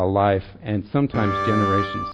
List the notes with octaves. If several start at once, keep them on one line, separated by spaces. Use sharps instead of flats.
G2 D5